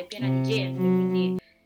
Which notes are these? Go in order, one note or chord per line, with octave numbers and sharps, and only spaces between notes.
C3
F#3